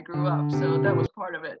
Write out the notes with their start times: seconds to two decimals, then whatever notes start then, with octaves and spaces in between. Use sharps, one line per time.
0.14 D3
0.53 C3
0.84 A#2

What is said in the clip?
grew up. So that was part of it.